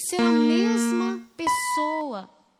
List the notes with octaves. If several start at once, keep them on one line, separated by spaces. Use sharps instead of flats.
A#3
B5